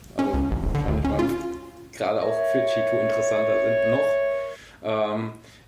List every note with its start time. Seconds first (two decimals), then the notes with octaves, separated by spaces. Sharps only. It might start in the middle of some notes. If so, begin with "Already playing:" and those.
0.19 C#4
0.34 C#2
0.51 A1
0.62 D1
0.74 D3
0.88 D2
1.04 C#4
1.19 F4
2.22 A#4 C#5 E5